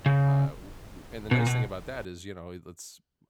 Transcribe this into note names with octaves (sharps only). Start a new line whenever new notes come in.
C#3
B2
A#2
B2